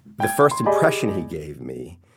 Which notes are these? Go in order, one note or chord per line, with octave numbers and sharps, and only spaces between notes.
G5 G#6
C6
G4 G#4 D5 D#5 G#5 B5